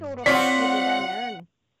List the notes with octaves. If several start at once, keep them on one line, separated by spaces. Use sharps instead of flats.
C4 F4 C#5 D5 F#5 B6